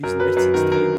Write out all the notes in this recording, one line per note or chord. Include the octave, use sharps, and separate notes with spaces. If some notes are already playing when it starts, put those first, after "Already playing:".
F#2 A#4
F#3 B4
F#2 B4
D#3 A#4
F#2 A#4